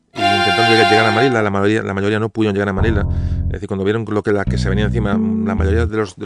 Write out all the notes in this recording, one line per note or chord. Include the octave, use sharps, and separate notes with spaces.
F4 F5 G5
D1 F2 C3
B1
A3
E2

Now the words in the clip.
y intentando llegar, a Manila, la mayoría, la mayoría no pudieron llegar a Manila. Es decir, cuando vieron lo que, que se venía encima, la mayoría de los, de